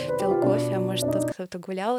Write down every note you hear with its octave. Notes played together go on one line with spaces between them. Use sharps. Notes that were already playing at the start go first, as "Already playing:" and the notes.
Already playing: C3 D#3 B3 C5 D5
B4
G4
F4
B2 B3 D4
D4
D#4